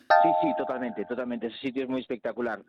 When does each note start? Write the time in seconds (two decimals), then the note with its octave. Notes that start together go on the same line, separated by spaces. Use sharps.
0.10 D#5 F5 G5 A5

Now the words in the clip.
Sí, sí, totalmente, totalmente. Ese sitio es muy espectacular.